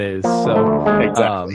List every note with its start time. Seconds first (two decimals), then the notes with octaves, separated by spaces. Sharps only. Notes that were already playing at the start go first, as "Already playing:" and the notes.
0.24 F3 A#3
0.45 D3
0.56 A3
0.66 D2
0.86 D#2 G#3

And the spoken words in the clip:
is. So exactly,